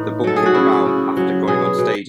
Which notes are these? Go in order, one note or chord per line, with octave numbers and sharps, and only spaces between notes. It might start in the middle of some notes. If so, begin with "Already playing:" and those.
Already playing: A2 E3 D#4
F#3 A4
G#4
F#4
C#3 E4
C#3
F#3
B2 G#4
B2